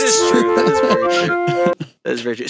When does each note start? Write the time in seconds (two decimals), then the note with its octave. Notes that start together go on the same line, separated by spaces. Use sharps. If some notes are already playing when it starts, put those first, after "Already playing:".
Already playing: A4
0.18 F4
0.46 A4
0.72 C5 A5
0.87 C6
1.00 F4 D6
1.14 F6
1.28 F4 F6
1.56 C5